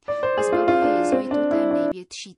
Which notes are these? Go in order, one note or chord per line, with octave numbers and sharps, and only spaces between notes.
D5
C5
G#4
F4
F4
D4
C4
D4
E4
D4